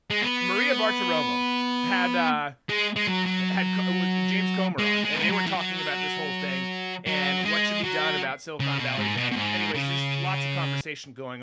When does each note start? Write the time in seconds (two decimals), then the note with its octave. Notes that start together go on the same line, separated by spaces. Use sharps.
0.10 G#3
0.21 B3
2.69 G#3
2.96 G#3
3.07 F#3
3.26 F#3
4.78 G#3
5.05 G#3
5.14 B3
5.22 G#3
5.29 F#3
5.46 E3
5.55 F#3
7.07 F#3
7.45 G#3
7.84 F#3
8.60 C#3
8.79 B2
8.97 G#2
9.17 B2
9.32 B2
9.36 G#2
9.74 C#3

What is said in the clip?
maria bartiromo had uh had was james comer on and they were talking about this whole thing and what should be done about silicon valley bank anyways there's lots of conversation going